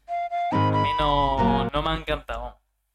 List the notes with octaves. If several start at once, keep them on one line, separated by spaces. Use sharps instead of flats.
F5
F5
G#2 D#3 G#3 C4 D#4 B5
B5
A#2 F#3 A#3 A#5
G#5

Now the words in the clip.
a mí no, no me ha encantado,